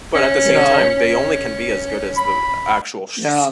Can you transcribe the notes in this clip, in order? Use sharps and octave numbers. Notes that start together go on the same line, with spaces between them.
C#4
C#4
B5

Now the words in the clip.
But at the same know? time, they only can be as good as the actual sh- Yeah.